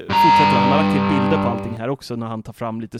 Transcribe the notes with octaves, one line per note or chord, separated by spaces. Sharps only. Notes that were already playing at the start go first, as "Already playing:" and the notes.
G2 A#5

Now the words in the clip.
fortsätter, han har lagt till bilder på allting här också när han tar fram lite